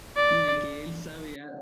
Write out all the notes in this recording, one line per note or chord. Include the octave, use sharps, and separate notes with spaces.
D5